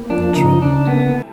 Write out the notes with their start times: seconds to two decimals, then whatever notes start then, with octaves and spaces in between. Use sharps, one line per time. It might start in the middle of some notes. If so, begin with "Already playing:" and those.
Already playing: A#3
0.10 F3 D4
0.35 C#3 D#4
0.61 C#3 D4
0.87 A#3 B3